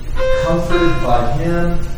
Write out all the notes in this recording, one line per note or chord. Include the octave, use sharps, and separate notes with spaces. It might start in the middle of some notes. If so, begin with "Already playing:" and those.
C5
F4